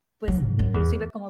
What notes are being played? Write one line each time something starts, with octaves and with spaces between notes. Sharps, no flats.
F#3
G#2
F#2
E2